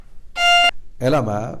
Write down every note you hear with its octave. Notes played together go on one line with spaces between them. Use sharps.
F5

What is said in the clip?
אלא מה?